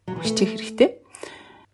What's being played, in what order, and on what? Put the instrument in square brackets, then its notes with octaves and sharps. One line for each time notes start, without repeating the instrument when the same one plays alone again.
[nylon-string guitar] F#3
E3
A3